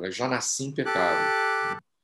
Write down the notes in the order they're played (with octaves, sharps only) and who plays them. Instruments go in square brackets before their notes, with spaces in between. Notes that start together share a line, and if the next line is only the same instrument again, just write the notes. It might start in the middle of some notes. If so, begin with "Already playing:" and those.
[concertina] G4 A4 D6 F#6